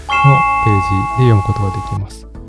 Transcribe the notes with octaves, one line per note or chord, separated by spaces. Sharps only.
G#5 C#6 F6 C7 E7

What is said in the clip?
のページで読むことができます。